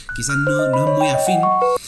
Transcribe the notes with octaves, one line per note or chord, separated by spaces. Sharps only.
F#6
F6
C5
D#5
B5
C#5
G5
D#5
F#5
C#6
B4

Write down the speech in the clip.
Quizás no, no es muy afín.